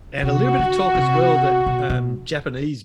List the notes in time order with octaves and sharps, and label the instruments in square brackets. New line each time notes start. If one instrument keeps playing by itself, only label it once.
[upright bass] C3 [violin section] F#4
[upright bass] D3
C3
B2
B2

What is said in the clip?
and a little bit of talk as well that um, Japanese